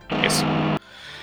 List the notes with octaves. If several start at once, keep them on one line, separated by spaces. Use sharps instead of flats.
F#2 D#3 G#3 B3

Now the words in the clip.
Eso.